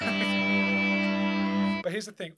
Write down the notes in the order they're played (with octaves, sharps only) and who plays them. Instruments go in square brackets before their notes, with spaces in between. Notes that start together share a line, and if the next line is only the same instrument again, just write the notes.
[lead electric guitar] G2 [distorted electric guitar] E4